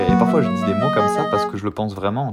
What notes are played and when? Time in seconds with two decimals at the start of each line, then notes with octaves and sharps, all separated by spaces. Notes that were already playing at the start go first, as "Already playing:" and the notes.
Already playing: B3
0.08 F#3 A#3 F#4
0.27 E5
0.44 C#5
0.62 E5
0.80 D#5
0.97 G#4
1.16 D#5
1.34 G#4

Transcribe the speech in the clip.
Et parfois, je dis des mots comme ça parce que je le pense vraiment.